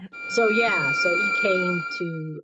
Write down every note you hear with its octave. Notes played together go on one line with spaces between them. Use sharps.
F6 D7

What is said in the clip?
So yeah, so he came to.